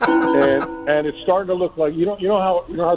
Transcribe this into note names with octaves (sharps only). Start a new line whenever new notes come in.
C#4 E4 B4 C5 G5 B5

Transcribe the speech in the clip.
and and it's starting to look like you know you know how you know how